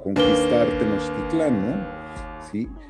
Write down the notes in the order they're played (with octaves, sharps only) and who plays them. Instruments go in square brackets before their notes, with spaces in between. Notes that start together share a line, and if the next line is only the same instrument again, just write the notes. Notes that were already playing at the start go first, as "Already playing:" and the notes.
[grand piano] D#2 A#3 [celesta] D4 B4 G7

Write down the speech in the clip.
conquistar Tenochtitlán, ¿no? Sí.